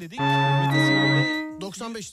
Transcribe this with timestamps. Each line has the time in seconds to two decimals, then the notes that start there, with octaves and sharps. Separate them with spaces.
0.19 C#3 A5
0.70 D#4 B6